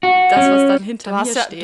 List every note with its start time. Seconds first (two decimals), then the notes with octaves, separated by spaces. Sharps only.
0.03 F#4
0.37 C#4